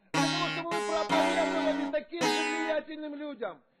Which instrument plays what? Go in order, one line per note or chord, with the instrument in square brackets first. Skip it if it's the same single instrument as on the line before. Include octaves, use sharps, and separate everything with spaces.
[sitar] D#3 C#4
G#3
F#2 D#4
B3 D#4 G#4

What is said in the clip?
Для того, чтобы вы проповедовали таким же влиятельным людям.